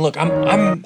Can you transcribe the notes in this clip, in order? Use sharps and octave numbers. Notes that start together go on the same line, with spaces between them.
D#3 C#5
D#5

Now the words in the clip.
"Look, I'm I'm